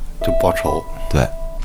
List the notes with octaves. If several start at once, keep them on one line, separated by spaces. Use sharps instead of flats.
E5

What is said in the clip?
就报仇，对，